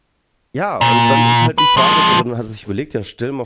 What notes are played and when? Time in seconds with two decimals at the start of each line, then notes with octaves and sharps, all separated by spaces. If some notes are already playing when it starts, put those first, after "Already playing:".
0.81 A#2
1.58 B4
1.77 F3 G#3